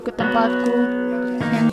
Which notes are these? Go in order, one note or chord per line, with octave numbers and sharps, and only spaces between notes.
F#3 B3 F#4
D#3 A#3 D#4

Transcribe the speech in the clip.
ke tempatku yang